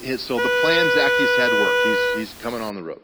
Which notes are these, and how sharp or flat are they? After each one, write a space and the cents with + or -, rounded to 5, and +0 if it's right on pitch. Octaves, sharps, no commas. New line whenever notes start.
B4 -10